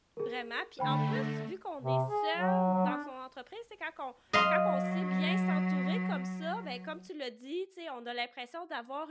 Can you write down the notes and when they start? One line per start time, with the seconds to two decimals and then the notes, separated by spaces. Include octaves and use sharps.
0.17 G#4 A#4
0.79 D3 A3 C5 G5 B5
1.15 A#6
1.82 C3
2.08 G#4
2.37 F#3
2.74 F#3
2.86 D4
4.33 F#3 D#5 F5 C6